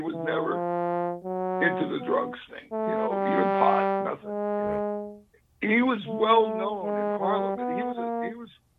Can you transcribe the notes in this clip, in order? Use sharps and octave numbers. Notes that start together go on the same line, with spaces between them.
E3
F3
F#3
B3
A3
G3
G#3
A3
G#3
G3
B3
A#3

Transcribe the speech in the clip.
was never into the drugs thing. You know, even pot, nothing. You know? Right. he was well known in Harlem, and he was a he was